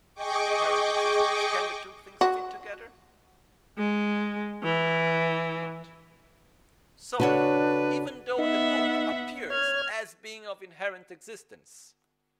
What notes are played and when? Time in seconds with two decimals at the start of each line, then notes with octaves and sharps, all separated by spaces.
0.14 G#4 D#5 G5 C#6 D6
2.21 F#4
3.78 G#3
4.63 E3
7.20 C#3 D4 F#4 A4 B4 C#5
8.38 B3 D#4 E5 F#5
9.50 C#5 F6 G#6